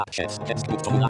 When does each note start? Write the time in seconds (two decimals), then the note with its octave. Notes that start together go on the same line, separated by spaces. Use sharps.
0.24 G#2
0.41 D2
0.69 D#3
0.89 C3